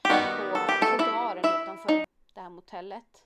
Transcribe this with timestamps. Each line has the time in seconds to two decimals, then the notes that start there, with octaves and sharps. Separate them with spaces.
0.05 G4
0.10 D#3 G3 B3 D#4 F#4
0.55 A4
0.69 G4
0.81 A3 A4
0.99 E4 E5
1.44 E4 E5
1.89 D#4